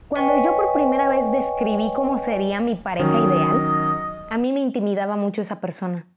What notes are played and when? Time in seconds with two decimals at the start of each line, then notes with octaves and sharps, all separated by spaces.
0.15 B4 C#5 D#5 G5 G#5 C#6
2.99 D#3 F#3 C#4 D#5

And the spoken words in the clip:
Cuando yo por primera vez describí cómo sería mi pareja ideal, a mí me intimidaba mucho esa persona.